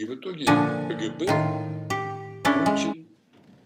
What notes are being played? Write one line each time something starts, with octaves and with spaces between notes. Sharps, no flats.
A#2 D3 F3 D4 G#5
A2 D#3 F4
G4
C#4 D4 E4 A4
G#3